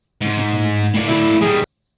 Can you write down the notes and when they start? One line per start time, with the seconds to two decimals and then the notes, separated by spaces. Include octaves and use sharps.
0.21 G#2
0.94 A2 D5
1.08 E4
1.41 D#3 G3 G#4